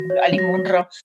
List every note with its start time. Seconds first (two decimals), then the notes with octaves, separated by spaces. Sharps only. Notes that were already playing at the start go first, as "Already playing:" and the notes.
Already playing: F#4 A#6
0.10 C#5
0.38 F#4 A#6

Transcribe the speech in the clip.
ejemplo, Alice Munro,